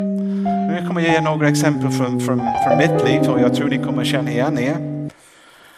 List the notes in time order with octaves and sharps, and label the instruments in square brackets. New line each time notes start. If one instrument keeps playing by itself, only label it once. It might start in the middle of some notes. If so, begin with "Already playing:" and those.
Already playing: [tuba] G3 [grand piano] D#5
[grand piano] F5
[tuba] F3
[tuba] D#3 [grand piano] G#5
[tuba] D3
C3
B2
[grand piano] G5
G#5
G5
F5
[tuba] D#3 [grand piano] D5
[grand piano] C5
B4
G#4
[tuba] D3 [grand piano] G4
[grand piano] D#4
C4
D4
[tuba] C3 [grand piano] B3
[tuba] D3
D3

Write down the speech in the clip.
Nu kommer jag ge några exempel från, från, från mitt liv och jag tror ni kommer känna igen er.